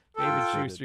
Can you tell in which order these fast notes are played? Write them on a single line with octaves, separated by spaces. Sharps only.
A4 G5 F4